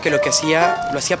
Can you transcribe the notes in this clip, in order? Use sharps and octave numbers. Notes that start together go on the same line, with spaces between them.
D5
D#5 B5 D6
A#4 C#6
F#4 A4 F5 C6
F5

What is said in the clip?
que lo que hacía, lo hacía